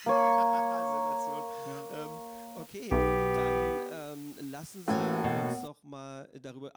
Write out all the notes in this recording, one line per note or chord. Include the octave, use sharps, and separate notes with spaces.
A#3 C#5
B1 B3 G4
A1 A2 A#3 F#4 A4 G#5
B2